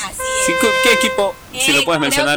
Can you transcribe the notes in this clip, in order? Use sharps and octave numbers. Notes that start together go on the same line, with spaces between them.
C5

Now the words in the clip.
Así es. Sí, ¿qué- ¿Qué Entonces, equipo, si Eh, lo puedes mencionar?